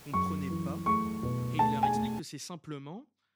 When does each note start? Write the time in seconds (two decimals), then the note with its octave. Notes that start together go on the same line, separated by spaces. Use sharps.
0.14 F#2 C#6
0.50 E3
0.86 A3 C#6
1.23 B2
1.59 A3 A5
1.83 G#5
1.95 A3